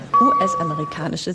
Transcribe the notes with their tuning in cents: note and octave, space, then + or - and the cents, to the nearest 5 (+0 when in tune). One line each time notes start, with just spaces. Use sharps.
C#6 +40